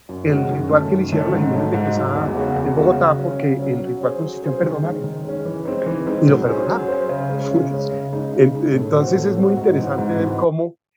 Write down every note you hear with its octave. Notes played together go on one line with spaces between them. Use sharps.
F#2
D#3 G#3 C#4 F#4
F#2
D#3 A3 C#4
F#2
D#3 A3 C#4
G#2
F#3 A3 D#4
G#2
F#3 A3 D#4
E2
C#3 G#3 C#4 F#4
E2
C#3 G#3 C#4 F#4
C#3
F#3 C#4
C#3
F#3 C#4
F#3
C#4 G#4 C5
F#3
C#4 G#4 C5
D#3
G#3 C#4
D#3
G#3 C#4
E3
G#3 C4 D#4
E3
G#3 C4 D#4
F#3
C#4 G#4 C5
F#3
C#4 G#4 C5
C#3
G#3 C#4
C#3
G#3 C#4
C#3
G#3 D#4
C#3
G#3 D#4
A2
F#3 C4 F#4
A2
F#3 C4 F#4
G#2
E3 C4 D#4 F#4
G#2
E3 C4 D#4 F#4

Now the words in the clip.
el ritual que le hicieron a Jiménez de Quesada en Bogotá, porque el ritual consistió en perdonarlo. Y lo perdonaron. Entonces es muy interesante ver cómo